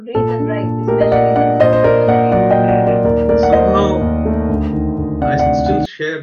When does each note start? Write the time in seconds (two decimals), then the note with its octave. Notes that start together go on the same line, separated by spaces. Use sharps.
0.15 A#2 A4
0.39 D4
0.63 A#2
0.87 A3 G4 A#4
1.01 D#5
1.12 A#2 D5 F#5
1.35 D4 D5 F#5
1.60 A#2 C5 D#5
1.73 C5
1.84 A#3 A#4 D5
2.08 A#2 D5 F#5
2.32 F#3 D5 F#5
2.50 D#5 G5
2.57 A#2
2.69 D5 F#5
2.81 A#3
2.87 A#4 D5
3.04 D#2 A#4 D5
3.28 A3 A#4 D5
3.43 F#5
3.53 D#2 C5 D#5
3.77 D#3
4.01 D#2
4.25 A3
4.49 D2
4.73 D#3
4.98 D2
5.21 C3 D5 F#5
5.39 D5 F#5
5.46 D2
5.66 D#3 F#5